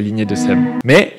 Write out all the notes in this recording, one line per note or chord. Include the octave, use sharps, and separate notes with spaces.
D#3 B3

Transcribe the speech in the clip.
lignée de Sem. Mais